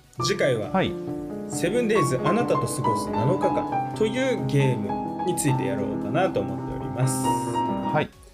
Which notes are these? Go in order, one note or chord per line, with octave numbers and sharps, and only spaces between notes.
F3 D6
D3
D3
F3
D3
G#3
D3
F3
F3 C#6
G#3
C6
D3
C6
D3
G#3 B5
G#3
A5
D3
G#5
D3
C3 G5
C3
C3
G#3
G#3 A5
G#3
G#5
E3
G#5
E3
C3 A5
G#3
E3
E3
C3
C3
C3
C3
A#2 A#5
A#2
A#5
G3
A#5